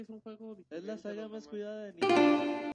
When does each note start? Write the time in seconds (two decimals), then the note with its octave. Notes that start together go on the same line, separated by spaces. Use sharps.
2.02 G4
2.09 F4
2.16 D4